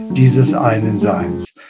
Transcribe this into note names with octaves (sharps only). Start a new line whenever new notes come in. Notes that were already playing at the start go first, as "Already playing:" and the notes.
Already playing: A3
F#3
D4
D#3
A3
F#3
G#3
F2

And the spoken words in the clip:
dieses einen Seins.